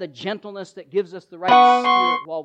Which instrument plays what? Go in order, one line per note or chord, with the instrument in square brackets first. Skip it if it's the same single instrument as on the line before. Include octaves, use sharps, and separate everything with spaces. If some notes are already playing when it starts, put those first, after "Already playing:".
[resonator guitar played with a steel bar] B3 F#5 [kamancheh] B4 C#6
[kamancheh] C6 C#6